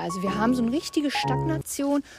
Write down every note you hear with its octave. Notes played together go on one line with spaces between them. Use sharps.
C#6
C#2 C#3 F3 G#3 C#6
G#5
C#2 C#3 G#3 A#5